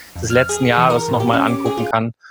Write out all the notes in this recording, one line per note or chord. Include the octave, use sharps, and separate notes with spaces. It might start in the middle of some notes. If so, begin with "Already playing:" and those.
F2
F6
G#4
C#7
E3
A#4
A2
G4
C#4
D6
G#4
F4